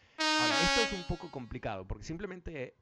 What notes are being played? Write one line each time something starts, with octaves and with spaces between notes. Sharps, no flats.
D#4
C#4